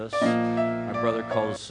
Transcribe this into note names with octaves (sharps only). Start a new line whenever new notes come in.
D5
A#2 F3 A#3 D#5
E5
D5
C#5